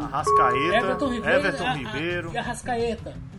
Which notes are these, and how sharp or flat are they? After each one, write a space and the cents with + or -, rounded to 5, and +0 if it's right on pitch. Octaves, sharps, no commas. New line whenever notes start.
G#4 +15 C#6 +0